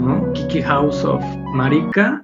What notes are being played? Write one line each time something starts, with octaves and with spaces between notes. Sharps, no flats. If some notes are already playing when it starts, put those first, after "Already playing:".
Already playing: D#2 C#3 F3 B3
C#5
B4
C#5
C#2 C#3 F#3
F#5
G#5
B5
D#3 F#3 A#3 C#6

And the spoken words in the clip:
¿no? Kiki House of Marica